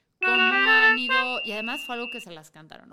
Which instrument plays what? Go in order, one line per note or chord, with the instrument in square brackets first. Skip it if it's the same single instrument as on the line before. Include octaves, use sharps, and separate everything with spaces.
[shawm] F#4 [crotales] E7
[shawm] F#4 [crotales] F7
[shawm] G4 [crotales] E7
[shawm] A4
A4
C5